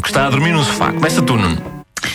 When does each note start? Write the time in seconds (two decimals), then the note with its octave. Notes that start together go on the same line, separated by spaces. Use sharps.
0.09 G#3
0.27 G#3
0.43 G#3
0.59 G#3 A4
0.77 E3 A#4
0.93 E3
1.04 C5
1.10 B3
1.27 F#3
1.44 F#3
1.60 D3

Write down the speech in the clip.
que está a dormir no sofá. Começa tu, Nuno.